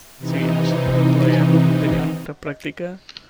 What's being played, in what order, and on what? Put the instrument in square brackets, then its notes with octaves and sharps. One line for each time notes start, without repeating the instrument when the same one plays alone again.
[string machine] C3 E3 D#4